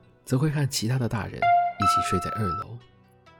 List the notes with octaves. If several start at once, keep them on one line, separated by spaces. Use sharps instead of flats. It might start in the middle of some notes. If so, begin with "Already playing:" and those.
F5
E6